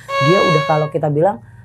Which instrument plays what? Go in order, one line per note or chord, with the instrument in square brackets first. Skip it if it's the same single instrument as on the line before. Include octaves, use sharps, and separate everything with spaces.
[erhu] C#5